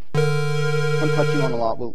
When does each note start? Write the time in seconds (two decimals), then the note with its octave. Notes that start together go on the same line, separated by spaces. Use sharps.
0.15 D3 A#4